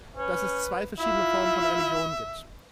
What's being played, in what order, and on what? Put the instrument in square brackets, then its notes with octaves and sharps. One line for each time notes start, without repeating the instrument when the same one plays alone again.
[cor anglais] C#4 [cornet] B4
[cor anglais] E4 [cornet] F4 [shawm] E5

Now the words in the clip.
dass es zwei verschiedene Formen von Religion gibt.